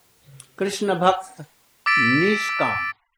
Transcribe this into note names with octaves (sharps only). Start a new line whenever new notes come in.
D6 E6 A6 B6 D7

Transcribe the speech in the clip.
कृष्ण भक्त निष्काम,